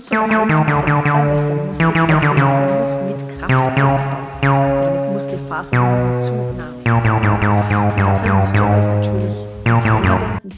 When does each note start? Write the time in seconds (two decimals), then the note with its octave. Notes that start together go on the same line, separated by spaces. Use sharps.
0.12 A3
0.31 A3
0.49 D#3
0.68 D3
0.87 D3
1.05 D3
1.80 E3
1.95 E3
2.09 D#3
2.22 D3
2.37 C#3
3.49 C3
3.77 C#3
4.43 C#3
5.73 B2
6.86 A#2
7.05 A2
7.23 G#2
7.42 G#2
7.70 G#2
7.98 G2
8.25 G2
8.54 G#2
9.66 A#2
9.85 A2
10.04 F#2